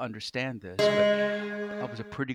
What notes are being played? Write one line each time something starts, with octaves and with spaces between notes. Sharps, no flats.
G#3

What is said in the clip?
understand this, but I was a pretty